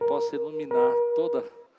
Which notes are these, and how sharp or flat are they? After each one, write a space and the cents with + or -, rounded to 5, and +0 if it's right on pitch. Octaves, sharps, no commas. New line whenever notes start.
A#4 +15
A#4 +40